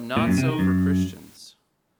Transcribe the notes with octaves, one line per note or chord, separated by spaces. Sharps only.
A#2
F#2
C3
D#3
F#2